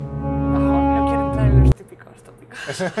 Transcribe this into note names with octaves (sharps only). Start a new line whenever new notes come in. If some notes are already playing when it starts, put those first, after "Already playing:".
Already playing: D2 C#3
C#4
C2 B2